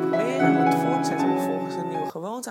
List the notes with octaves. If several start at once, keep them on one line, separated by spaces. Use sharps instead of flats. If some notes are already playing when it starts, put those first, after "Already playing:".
Already playing: C#3 E3 E4 F#4
E5
C#3 E3 F#5
F#5
G#5
G#5
G#5
C#3 F#3 A5
G#5